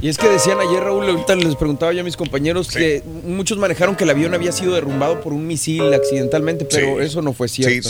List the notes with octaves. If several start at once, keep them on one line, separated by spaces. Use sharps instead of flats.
C4 D#4 A#4 C5
G4 G#4 A#4
D3 G#3 E4
D2 G2 C#3 F3 D4 A#4 D5 B5
G#2 D#3 F#4 A4 C5 C#5
D3 F#3
F1 G#3 A#3 F4 F#4 A4 E5 F#5
G#4 C#5